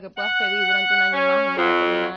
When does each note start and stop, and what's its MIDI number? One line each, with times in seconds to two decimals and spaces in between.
0.18 1.08 78
1.13 1.53 61
1.56 2.06 41